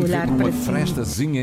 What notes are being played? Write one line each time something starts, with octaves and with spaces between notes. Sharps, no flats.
B3
E1 D2 D3 C4
B3
E1 D2 D3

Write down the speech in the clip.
vê olhar por para uma frestazinha